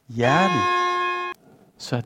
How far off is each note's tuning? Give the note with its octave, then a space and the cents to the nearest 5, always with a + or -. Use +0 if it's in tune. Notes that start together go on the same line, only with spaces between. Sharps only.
F4 +40 G#5 +0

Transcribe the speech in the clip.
hjerte, så